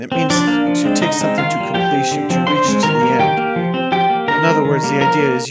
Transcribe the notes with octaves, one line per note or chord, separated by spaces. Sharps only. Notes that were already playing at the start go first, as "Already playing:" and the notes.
C4
F3 D4 D5
A#3
F3
G#3 C4
D3 D#4 D#5
G#3 C4
D#3 F4 F5
G3 A#3
F3 G4 G5
C4
D3
F3 C4
D3 C5 C6
G#3 C4
D#3 A#4 A#5
G3 A#3
D#3 G4 G5
A#3
F3
C4
F3 G4 G5
A#3
D3 A#4 A#5
G#3 C4
D#3
G3 A#3
F3 A#4 A#5
A#3